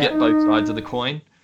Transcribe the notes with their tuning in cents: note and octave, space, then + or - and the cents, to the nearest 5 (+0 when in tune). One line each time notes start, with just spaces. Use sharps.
D#4 -20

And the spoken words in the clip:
get both sides of the coin.